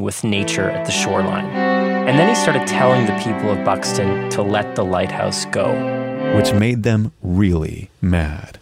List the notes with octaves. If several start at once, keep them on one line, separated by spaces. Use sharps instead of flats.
E3 A3 E4
G3 D4 F#4
G3 C4 F#4
G3 D4 F#4
A2 G3 D4 F#4
G3 C4 E4
B2 G3 D4 G4
F#3 C4 F#4
D3 G3 D4 F#4
B2 A3 C4 G4
D3 A3 C4 G4